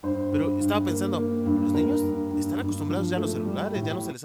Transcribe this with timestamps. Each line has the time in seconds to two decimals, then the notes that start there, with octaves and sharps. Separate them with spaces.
0.03 G2 C5
0.32 G2
0.60 G2
0.88 A#3
1.18 A#3
1.46 G2
1.75 G2 A#4
2.03 G2
2.31 G2
2.60 G2
2.89 F3
3.17 A3
3.45 G3
3.74 A2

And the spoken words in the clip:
Pero estaba pensando, los niños están acostumbrados ya a los celulares, ya no se les